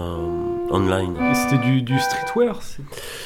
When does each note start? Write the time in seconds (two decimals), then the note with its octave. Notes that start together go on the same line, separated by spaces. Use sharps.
0.13 F4
1.16 B3 D5
1.90 B4 G5